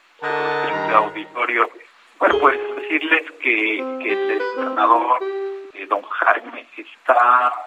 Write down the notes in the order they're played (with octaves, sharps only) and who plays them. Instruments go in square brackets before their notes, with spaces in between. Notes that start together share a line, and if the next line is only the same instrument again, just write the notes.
[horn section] D3 A#4 D#5 F#5 A5
G2 D#3 A#5
[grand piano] G#4 G7
[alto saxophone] C4
G4
B4
C4
E4
G4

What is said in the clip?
Su, su auditorio. Bueno, pues decirles que, que el gobernador eh, don Jaime está